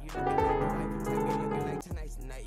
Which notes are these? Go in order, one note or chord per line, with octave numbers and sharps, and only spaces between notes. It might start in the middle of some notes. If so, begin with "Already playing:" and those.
F1 E2 C#3 F#4
G4
A4
G4
G#4
D#2 C#3 E3 G#3 G4
D#2 C#3 E3 G#3 G#4
A4
A4
A4
F#2 D3 F#3 G#4